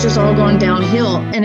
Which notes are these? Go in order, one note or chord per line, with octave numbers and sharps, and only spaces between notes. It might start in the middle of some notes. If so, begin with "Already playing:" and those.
Already playing: D2 D3 F#3
A2 E3 B3 G4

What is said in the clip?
just all going downhill. And